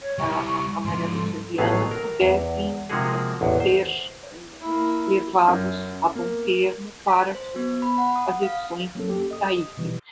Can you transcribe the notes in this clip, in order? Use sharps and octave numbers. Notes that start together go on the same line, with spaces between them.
C#5
G3 E4 C#6
G#2 F3 C6
A4
A1 A2 F#3 B3 G#4 F5
A#4
E2
C3 F3 G#3 A#3 F#4 G#4
A1 E2
C5
A#3 E4
F#2
A#3
B6
C5
B3
B5
F#5
D#6
F5
F#3 A#3 C#4 A4
G4
D#5 D#6
B2 E3 G3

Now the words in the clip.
a, a Maria Lúcia Viana pudessem uh, ser levados a bom termo para que as edições saíssem.